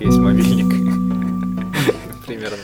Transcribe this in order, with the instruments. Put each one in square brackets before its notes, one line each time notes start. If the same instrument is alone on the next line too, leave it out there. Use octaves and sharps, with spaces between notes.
[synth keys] G#1 B2 D6 [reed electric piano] F#3 B3